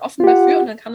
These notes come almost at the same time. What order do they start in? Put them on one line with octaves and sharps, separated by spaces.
F4 G4 F#5